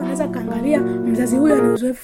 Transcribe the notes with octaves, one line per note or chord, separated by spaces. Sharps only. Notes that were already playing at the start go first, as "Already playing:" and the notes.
Already playing: F#3 E4
A#2
A#3
A#2 F#4
A#2
A#3
G#4
A#2 A#4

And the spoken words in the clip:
anaweza akaangalia mzazi huyu ana uzoefu